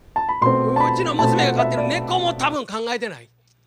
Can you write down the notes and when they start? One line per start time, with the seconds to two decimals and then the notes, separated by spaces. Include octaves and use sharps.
0.16 A5
0.29 B5
0.41 B2 A3 C4 C6
0.76 A5
0.80 B5
1.19 B2 A3 C4 A5
1.39 F#5
1.59 E5
1.78 D5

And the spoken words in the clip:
うちの娘が飼ってる猫も多分考えてない。